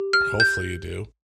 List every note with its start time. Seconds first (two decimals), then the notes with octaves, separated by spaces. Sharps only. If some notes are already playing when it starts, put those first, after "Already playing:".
Already playing: G4
0.13 F6
0.40 G6